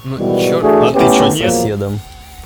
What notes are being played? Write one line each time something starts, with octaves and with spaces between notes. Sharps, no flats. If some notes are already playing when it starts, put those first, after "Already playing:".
G#2 B2 D#3 E3 G3
E3 A3 D4 F#4 G#4
A3 B3 C#4 E4 G4 B4
E2 A#2 F3 F#3 A#3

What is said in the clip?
Ну, черт. А нет. ты чё, нет? соседом.